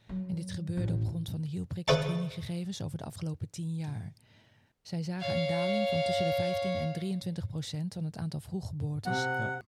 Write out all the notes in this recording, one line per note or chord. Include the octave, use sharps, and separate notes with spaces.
F#3
A1
C#3 B4 E5 A5
C#5 F5
C3 F#5